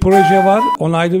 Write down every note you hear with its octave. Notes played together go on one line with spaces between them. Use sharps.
G5
B5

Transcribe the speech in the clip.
proje var, onaylı